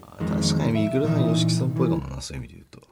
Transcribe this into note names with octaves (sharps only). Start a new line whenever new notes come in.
F2 D#3 G#3
E5
A#2 E3 D#4
E3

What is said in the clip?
あ確かに、みくるさん、吉木さんっぽいかもな、そういう意味で言うと。